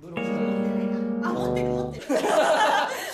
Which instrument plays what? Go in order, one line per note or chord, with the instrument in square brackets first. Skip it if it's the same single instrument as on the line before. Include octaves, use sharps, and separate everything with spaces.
[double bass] G3 [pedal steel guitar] G#3 A#3 C#5
[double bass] D2 [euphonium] B2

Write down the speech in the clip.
ブログなり。私持ってないな。あ持ってる持ってる